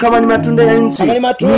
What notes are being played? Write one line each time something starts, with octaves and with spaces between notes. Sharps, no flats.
C#4 F4
D#3
C#4 F4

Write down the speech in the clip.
kama ni matunda ya nchi Kama ni matunda.